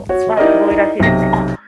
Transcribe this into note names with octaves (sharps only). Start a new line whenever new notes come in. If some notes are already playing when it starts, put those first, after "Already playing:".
F#4 C#5
D#4 E4 G4 A#4 D5 D#5
B1 C3 A#6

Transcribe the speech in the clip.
はすごいらしいですね。あ、